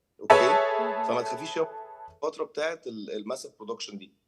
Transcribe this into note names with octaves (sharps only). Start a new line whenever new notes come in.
G#4 A4 B4 C#5 E5 A5